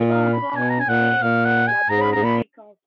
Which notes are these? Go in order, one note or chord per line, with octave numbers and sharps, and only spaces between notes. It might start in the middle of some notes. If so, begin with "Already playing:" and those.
Already playing: A#2
F5
B5
B2 G#5
A#5
G#5
A#2 F#5
A#2 F5
F#5
G#5
G#2 A#5
B5
G#2 A#5
A#2 B5